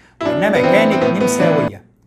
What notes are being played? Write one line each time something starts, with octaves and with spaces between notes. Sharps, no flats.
E4
F#2 D4
B3
E3 C4
C4
A2 B3
B3
E3 D4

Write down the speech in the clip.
وإنما كانت نمساوية.